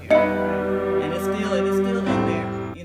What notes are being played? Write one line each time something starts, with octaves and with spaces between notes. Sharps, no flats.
B2 G3 D#4 B4 D#5 E5 C#7
C2 A2 C4